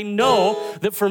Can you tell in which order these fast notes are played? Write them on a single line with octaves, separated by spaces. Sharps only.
A4 E4 B4 G#3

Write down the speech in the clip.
know that for